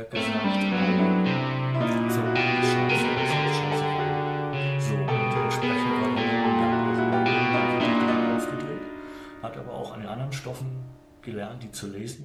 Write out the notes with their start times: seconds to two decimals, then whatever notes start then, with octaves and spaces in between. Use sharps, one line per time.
0.13 C#4
0.16 A3 A#3 C4
0.44 G3 C4 D4
0.71 F#3 B3
0.79 C4
0.87 A3 B3
0.99 D4 E4
1.26 C3
1.74 E4
1.80 A#2 D#4 F4
2.08 F#4
2.16 F4
2.25 E4 F#4
2.35 B2 F4 G4
2.63 F#4 G#4
2.89 C3 G#4 A#4
2.98 A#2
3.04 B2
3.17 C3 G4 A4
3.31 D3
3.44 G#4 A#4
3.71 G4 A4
3.99 F#4 G#4
4.53 C#3
5.08 B2 G4 A4
5.35 G#4 A#4
5.62 B2 G#4 A#4
5.89 G#4 A#4
6.17 A#2 G4 A4
6.44 G4 A4
6.60 F4
6.72 E4 F#4
6.85 F#4 G#4
6.98 E4 F#4
7.12 F4 G4
7.26 B2 F4 G4
7.53 D#4 F4
7.80 A#2 D4 E4
7.99 F#4
8.08 D#4 F4